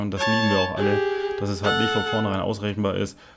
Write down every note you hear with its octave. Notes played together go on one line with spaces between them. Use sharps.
C#5 A5
G4 G#4
A4 F#5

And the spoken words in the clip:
Und das lieben wir auch alle, dass es halt nicht von vornherein ausrechenbar ist.